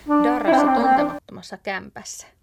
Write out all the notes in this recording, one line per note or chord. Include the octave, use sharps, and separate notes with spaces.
D4
E4
C4
D4
C4
A#3
C4
D4